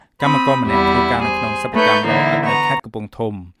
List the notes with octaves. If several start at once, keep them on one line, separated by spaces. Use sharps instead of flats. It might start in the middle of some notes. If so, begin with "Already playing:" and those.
C4 B5 D#6
E2 G3 E4 F#5
G#4 C5
A3 D#4 B4 C#5 G6
D3 E3 A#3 D#4 E4
B3 A#5 C#6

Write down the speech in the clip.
កម្មករម្នាក់ធ្វើការនៅក្នុងសិប្បកម្មលអិតនៅខេត្តកំពង់ធំ